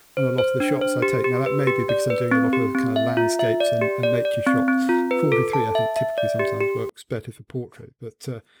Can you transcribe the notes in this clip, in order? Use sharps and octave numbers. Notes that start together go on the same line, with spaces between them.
C5
C5
D4
C5
G4
G4
B4
G4
D5
B4
C4
G4
C4
E5
F4
E5
D5
G4
D5
D5
C4
C4
F4
B4
A4
A5
E5
E5
D5
G4
G4